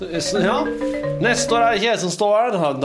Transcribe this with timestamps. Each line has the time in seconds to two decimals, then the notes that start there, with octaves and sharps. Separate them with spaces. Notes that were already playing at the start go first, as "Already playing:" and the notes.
0.15 D5
0.26 C#5
0.35 A3 C5
0.50 B4
0.58 D4
0.66 A#4
0.81 D4 C5
0.94 D5
1.03 D3 C#5
1.26 B3 D5
1.38 C#5
1.48 D4 D5
1.59 C#5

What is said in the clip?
ja. Neste år er det ikke jeg som står her.